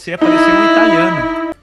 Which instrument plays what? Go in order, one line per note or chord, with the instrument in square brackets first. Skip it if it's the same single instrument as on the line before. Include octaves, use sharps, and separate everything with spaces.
[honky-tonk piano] D#4 [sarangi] E4